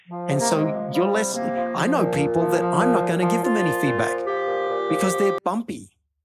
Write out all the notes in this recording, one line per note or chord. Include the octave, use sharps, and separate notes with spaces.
F3
C3
A#3
C3 G#3
F3
F3 G3
C3
C3 A#3
F3
F3
A#2
A#2
F3
F3
A#2
A#2
F3
F3 F4
A#2
A#2
F3
F3 G4
A#2
A#2
F3
F3